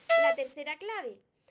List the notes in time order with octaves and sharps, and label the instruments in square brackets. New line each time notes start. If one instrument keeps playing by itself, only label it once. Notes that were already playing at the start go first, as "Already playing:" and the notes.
[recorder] E5